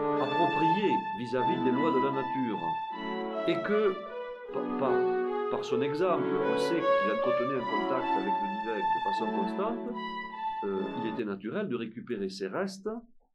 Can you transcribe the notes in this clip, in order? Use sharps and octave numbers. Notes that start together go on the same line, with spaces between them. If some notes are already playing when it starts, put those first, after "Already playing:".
Already playing: D3 G#3 D4
A5
G#3 B3 E4 A5
B5
A5
A5
F#3 A3 C#4 E4 B5
E5
D5
B4
F#3 B3 D4 G#4
F#4
G#4
A4
D3 F#3 C#4 E4
B4
C#5
D5
F#3 C#4 E4 B5
A5
A5
F#3 A3 E4
B5
A5
E3 G#3 C#4 A5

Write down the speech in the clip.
appropriée vis-à-vis des lois de la nature, et que par, son exemple, on sait qu'il entretenait un contact avec le divin de façon constante, euh, il était naturel de récupérer ces restes